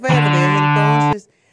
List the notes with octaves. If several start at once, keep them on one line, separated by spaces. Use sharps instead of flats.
E3
D3